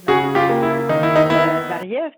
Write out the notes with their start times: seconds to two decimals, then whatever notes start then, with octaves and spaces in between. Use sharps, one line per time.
0.08 C#3 F#4 G#4
0.35 F4 G4
0.49 A#3
0.63 E4
0.89 D#3 D#4
1.03 E4
1.16 D#4
1.30 B3 E4